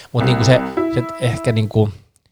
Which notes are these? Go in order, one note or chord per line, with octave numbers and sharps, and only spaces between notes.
C2
E4